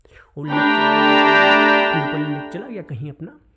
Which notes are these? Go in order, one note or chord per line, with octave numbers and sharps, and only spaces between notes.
A3 D4 G4 G5 A#5 B5